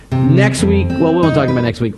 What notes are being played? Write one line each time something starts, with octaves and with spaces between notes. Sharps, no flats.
C3
F2
C4
D#4
B4